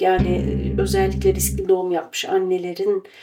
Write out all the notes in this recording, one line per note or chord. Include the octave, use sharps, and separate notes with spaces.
C#2 C3 G3 G#3